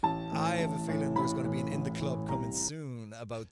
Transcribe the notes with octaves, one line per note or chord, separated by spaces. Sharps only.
A1 A5
A2 E3
A1
A2 E3
A1 B5
A2 E3
A1
A2 E3
C2 A#5